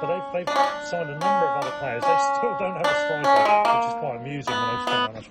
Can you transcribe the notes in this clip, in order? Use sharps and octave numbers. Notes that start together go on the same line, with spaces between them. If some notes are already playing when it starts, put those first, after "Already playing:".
Already playing: C#4
D4
C#4
D4
C#4
D4
C#4
D4
C#4
A3
G#3
A#3
B3
B3